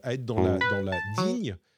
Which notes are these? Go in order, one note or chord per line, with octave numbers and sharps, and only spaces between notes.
F#2
B4
A5
F#3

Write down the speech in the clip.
à être dans la, dans la digne